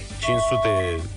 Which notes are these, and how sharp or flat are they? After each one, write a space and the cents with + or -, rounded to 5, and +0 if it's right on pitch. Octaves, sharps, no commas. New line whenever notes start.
E5 +0 C#6 +0